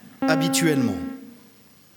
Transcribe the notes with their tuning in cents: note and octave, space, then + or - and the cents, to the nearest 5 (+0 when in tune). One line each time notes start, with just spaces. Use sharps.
C4 +40